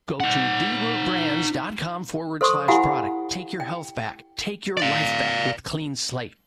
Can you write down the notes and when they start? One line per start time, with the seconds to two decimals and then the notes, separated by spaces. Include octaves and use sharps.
0.20 D#4 F#5
2.41 A4 C5 C6 C#6 D#6
2.68 E4 G4 F5 F#5 G#5 B5
3.60 G5
4.77 D5 F5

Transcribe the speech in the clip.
Go to therootbrands.com forward slash product. Take your health back. Take your life back with Clean Slate.